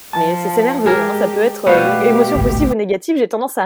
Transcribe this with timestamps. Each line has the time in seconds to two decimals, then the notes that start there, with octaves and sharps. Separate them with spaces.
0.13 F3 A5
0.86 G#3 G4 G#4 A#4
1.67 B2 G3 A3 B3 F#4 G4 B4 F5
2.36 G#1 C#2 A2